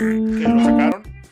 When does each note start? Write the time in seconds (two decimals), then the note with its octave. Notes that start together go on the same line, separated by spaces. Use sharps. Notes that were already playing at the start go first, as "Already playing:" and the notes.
Already playing: A3
0.45 A#3
0.65 D4